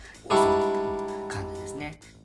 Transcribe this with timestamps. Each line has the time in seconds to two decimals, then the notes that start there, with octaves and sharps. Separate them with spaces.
0.30 G#2 G3 D4 E4 C#6